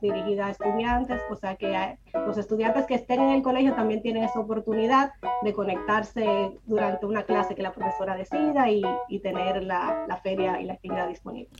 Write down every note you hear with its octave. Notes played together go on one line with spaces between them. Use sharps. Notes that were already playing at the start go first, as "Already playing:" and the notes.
D#4 A4 E5
G#4 D#5 F#5 A5
G#4 B4 D#5 A5
C#4 E4 A4
C#4 E4 B4 E5
B4 E5 A5
B4 E5 B5
C#4 E4 B4 F#5
B4 F#5 B5
B4 D#5 A5
B4 F#5 B5
D#4 G#4 B4
B4 E5 B5
A4 C#5 F#5 A5
F#4 C#5 F#5 B5
A4 D#5 F#5 A5
E4 A4 C#5 F#5
B4 F#5 B5
G#4 B4 F#5
D#4 A4 E5
D#4 F#4 B4 F#5
G#4 B4 E5 G#5